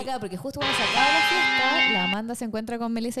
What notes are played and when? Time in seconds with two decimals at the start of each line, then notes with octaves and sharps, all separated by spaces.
0.62 F3 G3 B3 G#4 C6
0.97 C4 G#5 G6
1.76 C#7 F7